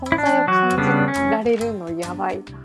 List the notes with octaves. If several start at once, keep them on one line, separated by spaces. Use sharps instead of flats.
E4
D4
F#3 F#4
C#3 G3 B3 D4
C#4